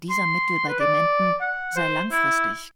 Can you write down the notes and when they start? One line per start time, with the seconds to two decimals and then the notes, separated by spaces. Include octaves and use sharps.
0.10 C6
0.68 B4
0.80 D5
1.41 F#5
1.77 C5
2.11 E4